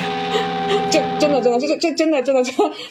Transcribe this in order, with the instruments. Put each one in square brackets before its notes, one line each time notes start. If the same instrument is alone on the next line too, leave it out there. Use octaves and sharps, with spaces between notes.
[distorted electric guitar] F2 B3 [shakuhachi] G#4 [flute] G5